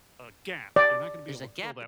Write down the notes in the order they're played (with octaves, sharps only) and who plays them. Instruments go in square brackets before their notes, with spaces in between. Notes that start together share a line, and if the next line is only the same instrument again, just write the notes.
[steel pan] D5